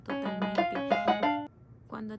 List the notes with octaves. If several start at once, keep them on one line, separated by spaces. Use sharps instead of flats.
C#4
G#3
G#3
F4 F5
C#4
G#3 F5
G#3 F#5
D4 F5